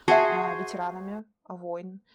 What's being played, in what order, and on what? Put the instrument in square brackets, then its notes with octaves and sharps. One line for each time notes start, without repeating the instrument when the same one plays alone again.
[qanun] F#4 G#4 C5 [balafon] E5 F#5 A5